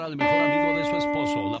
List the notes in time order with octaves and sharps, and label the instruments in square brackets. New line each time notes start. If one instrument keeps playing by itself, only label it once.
[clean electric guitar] D4